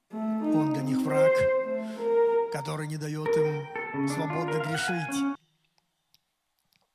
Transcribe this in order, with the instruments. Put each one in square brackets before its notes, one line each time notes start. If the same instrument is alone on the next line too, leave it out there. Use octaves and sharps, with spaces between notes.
[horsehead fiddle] A3
D#4
C4
C5
A3
A#4
[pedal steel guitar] A#4
G5
A4
C#3
D4
F4
A#4
F5
F#5
G#5
C#4